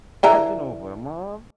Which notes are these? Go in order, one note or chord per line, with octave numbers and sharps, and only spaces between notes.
D3 E3 A#5